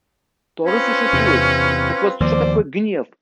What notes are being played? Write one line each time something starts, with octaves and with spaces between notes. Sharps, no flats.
C4 C#4 F4 B4
E2 C3
D#2 F3 C5 D5